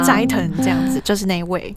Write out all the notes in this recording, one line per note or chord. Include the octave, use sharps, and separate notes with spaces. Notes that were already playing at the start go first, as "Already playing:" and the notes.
Already playing: C4
E3 G3
A2
E3 G3
A2 C4
E3 G3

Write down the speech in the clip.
是斋藤这样子，就是那一位。